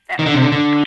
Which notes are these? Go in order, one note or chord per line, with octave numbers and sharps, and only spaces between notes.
D#3
D3
C3
D3
D3